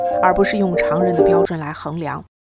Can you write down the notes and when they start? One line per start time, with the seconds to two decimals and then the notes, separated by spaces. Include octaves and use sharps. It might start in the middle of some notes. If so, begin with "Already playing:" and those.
Already playing: C5 F5
0.11 D5 G5
0.29 C5 F5
0.74 A#4 D5
1.00 F4 A#4
1.18 D4 G4